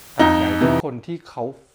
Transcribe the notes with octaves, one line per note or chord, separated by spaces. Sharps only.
F2 D#4
C3 E3